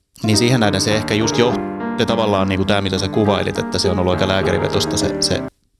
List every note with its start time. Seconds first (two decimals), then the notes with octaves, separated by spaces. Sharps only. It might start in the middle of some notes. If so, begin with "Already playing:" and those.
0.24 F4
0.33 G3 D#4
0.63 D3
0.91 D#2
1.21 D3 A#4
1.32 G#4
1.41 G4
1.51 G2 F4
1.80 A#3
2.08 G2
2.38 G2
2.67 G2
2.97 D3
3.14 G#4
3.25 G3 G4
3.55 A#3
3.84 G#3
4.13 D#2
4.39 G4
4.43 D#2 G#4
4.58 A#4
4.72 D#2 G#4
4.87 D#4
5.01 G3 D4
5.30 C3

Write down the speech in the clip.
niin siihen nähden se ehkä just johti tavallaan niin kuin tämä, mitä sä kuvailit, että se on ollut aika lääkärivetosta se, se